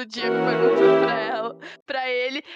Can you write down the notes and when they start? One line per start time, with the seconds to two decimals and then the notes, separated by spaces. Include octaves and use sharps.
0.20 E3 A#3 C#4 F#4 A#4
0.79 E4 G4